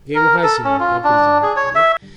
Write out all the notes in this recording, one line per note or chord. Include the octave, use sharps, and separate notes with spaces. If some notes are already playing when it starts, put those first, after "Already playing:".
A#4
A4
C#4
F4
D4
G#4
C#5
E5